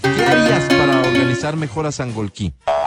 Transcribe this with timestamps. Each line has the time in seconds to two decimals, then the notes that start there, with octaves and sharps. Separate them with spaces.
0.04 C#3 G4
0.18 F4
0.26 C#3
0.32 D#4
0.46 C#3 F4
0.70 C#4 F4
0.92 C#4
1.04 F4
1.15 C#4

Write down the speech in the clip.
¿Qué harías para organizar mejor a Sangolquí?